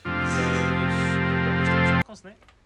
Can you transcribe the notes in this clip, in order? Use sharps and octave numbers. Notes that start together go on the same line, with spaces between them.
F2 C3 F3 A3 C4 D4 F4
D#4 G4
G4 A#4
A4 C5